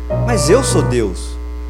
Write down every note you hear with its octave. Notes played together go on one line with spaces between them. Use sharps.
B1 B2 D#5
D5
B4
B1 B2 A#4